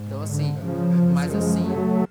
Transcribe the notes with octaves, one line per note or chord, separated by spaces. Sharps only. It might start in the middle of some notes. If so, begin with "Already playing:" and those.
Already playing: G#2
D3
C#3 F3
F#2 C#3
F3 G#3
F#3 A3